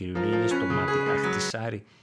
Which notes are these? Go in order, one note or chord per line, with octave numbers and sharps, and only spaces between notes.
F3 A#4
F3
C#4 B4
C#3
G#4
G#3
F#3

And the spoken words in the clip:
Νίνη, το μάτι Αχτισάρη,